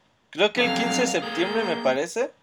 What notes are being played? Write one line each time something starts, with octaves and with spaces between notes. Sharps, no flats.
F2 C3 F#3 F5 F6
A#3 G#4 G6